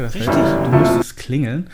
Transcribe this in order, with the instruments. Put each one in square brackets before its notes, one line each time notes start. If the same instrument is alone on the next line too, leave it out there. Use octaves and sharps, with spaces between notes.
[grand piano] G1 F#2 C#3 E3 G3
F#1 F2 C3 F3 A3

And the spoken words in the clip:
Das Richtig. heißt, du musstest klingeln.